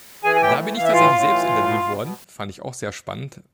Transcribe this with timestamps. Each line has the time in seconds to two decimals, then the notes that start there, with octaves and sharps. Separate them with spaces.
0.24 E3 G#4 G#5
0.36 G#5
0.42 A2 G4 G5
0.59 E3
0.77 E3 F5
0.85 E5
0.93 A2 F4 F5
1.13 A2
1.30 E3
1.48 A2
1.65 B2
1.83 B2
2.00 B2